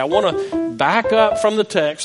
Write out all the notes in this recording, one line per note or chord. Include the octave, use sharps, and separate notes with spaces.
C5
G4
E4
C5
D5
E5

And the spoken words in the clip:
I want to back up from the text.